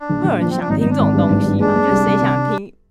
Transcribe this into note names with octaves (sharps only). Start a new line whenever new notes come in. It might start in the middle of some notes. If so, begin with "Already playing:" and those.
Already playing: D4
A#1
A#1
F3 D4
C4
F3
D4
G#1 D#4
G#1 D#4
D4
G#1
G2
G#1
G2
G#3 D4
G#3
C2
C2
C3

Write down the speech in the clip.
会有人想听这种东西吗？就是谁想听